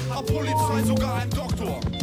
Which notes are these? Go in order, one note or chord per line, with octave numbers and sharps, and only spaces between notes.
A4
D#5
A#5
A4
A3
C5
F#5